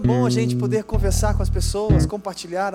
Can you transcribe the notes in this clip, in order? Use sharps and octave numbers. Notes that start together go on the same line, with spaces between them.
B2
D#1
C#2 B2 D#3